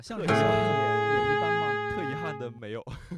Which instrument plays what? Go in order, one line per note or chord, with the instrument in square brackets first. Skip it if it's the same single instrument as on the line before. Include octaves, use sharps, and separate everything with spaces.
[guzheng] A2 [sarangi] G#4